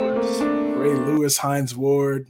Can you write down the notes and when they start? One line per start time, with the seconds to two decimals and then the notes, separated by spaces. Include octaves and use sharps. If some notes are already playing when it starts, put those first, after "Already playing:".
Already playing: A3 C4
0.16 A#3
0.41 D4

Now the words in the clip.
Lewis. Ray Lewis, Hines Ward.